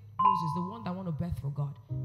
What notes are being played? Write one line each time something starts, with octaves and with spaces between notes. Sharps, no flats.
C6
A5 B5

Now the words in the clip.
Moses, the one that want to birth for God?